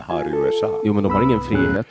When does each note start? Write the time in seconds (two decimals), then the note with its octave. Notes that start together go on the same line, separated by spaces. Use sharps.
0.10 F4 G#5
0.33 A4
1.07 C2 B3 B5 E6
1.51 D#2 A2 F#3 C#4 G#4 F#6